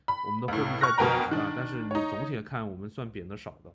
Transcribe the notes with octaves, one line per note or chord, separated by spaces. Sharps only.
B5
C#2 A2
C#6 F6 F#6 A#6
D2 B2 A#4 B4 G5 A#5
D#3 D4
D#4 C#5